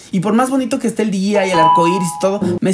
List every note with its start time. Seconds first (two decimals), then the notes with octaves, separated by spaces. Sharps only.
1.35 A5
1.54 G#5 B5 D#6
2.41 A1 F3 F#3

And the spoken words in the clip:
Y por más bonito que esté el día y el arco iris y todo, me